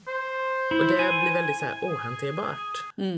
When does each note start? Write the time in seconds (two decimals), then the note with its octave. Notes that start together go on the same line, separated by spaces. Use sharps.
0.08 C5
0.71 E4
0.99 G#5
1.89 G#4